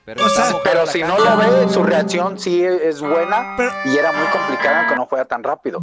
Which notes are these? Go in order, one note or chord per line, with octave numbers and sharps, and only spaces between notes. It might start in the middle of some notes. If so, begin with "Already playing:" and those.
C#5 D6
C3 F#3 G#3 D4
G3 D#6
D5
G3 G#3 F4
A#3 E4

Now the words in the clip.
Pero, si no lo ve, su reacción sí es buena y era muy complicada aunque no fuera tan rápido.